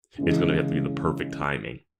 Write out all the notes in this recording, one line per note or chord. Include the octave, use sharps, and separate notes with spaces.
C#3 E3 G#3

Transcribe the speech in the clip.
It's gonna have to be the perfect timing.